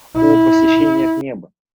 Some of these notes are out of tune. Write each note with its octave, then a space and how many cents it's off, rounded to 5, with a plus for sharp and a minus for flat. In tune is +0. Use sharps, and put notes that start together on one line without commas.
E4 -20